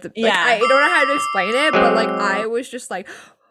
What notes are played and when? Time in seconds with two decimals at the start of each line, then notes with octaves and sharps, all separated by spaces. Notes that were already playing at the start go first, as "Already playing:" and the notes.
0.61 D6 E6 C7
1.73 F#3 G#3 C4